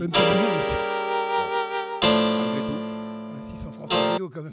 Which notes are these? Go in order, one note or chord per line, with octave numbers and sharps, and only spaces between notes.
C#3 G3 A#3 E4 G4 A#4
A2 F3 A3 D4
A#2 F3 A3 G4 A#4